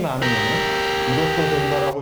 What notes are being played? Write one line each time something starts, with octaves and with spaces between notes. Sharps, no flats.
G4 A#4